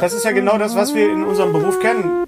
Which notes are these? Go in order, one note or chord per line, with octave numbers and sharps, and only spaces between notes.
A#4
B3
G#3
A#3
D4
D#4
G#4
G#4
F#4
F4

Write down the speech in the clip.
Das ist ja genau das, was wir in unserem Beruf kennen.